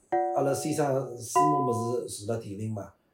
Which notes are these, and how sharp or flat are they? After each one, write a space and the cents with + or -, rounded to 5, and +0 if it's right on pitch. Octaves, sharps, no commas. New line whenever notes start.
F4 +0 D5 -20 F#5 +0
F#4 +0 F5 +30 B5 +30